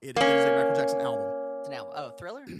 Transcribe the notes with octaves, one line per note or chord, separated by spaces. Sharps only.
A#3 C#4